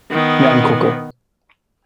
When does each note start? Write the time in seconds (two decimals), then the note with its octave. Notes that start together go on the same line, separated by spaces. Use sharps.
0.11 D#3 B3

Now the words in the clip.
mir angucke,